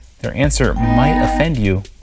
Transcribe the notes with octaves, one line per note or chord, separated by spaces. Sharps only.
B3 D#4 G5